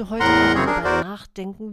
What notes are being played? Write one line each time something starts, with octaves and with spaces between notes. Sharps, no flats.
E2 A2 A#4 F#5 A#5 C6
F#2 C#3 C4 G#4 C#5
D4 G#4 A#4
E2 F#4 A#4 C5 D5